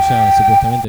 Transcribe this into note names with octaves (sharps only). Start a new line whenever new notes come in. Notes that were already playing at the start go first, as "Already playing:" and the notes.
Already playing: G5